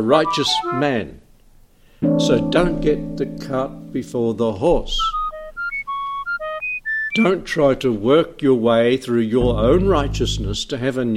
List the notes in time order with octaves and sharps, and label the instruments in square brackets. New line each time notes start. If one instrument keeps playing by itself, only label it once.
[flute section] B4 E5 D6
B5 D6
F#5 A5
F4 E6
[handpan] E3 A3 C4 D4 E4 C#5
[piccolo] E6
D#6
D#5
F6
C#7
C#6
F6
D#5
D#7
A6
D7
[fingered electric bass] G#1